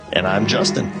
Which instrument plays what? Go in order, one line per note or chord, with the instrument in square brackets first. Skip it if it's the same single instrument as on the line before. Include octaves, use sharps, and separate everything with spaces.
[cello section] D#3 G3 G#3 F4 F#4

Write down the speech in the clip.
And I'm Justin.